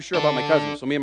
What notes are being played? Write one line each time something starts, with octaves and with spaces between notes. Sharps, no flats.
D4 A4